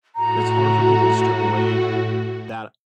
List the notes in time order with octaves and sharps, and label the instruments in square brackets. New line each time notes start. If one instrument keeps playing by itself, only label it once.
[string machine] A2 F#4 [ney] A#5